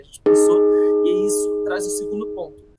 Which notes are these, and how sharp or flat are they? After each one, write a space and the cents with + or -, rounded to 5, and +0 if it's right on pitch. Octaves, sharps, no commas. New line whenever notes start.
D#4 +0 G#4 +0